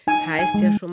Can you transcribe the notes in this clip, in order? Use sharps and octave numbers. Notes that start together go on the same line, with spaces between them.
D#4 G#5
G#5
G#3